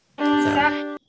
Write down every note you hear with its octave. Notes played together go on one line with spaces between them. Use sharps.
D4 G4